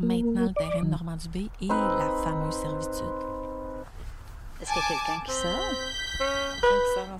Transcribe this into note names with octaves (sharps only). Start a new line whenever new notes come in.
A#3
D5
D#3
C4 D#4 B4 C5
G#5 A5 D6
C4 G6 B6
C#4
B4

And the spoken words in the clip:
maintenant le terrain de Normandie-Bay et la fameuse servitude. Est-ce qu'il y a quelqu'un qui sort? Personne qui sort en